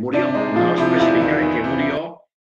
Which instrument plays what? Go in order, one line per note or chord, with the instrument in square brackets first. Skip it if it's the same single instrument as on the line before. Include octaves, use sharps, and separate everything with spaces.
[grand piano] C3 [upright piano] D4
[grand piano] G#3 [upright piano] D#4
[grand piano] F3 [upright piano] F4
[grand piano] C3 [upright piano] E4
[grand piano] E2 [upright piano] E4
[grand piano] D#3
E2
C3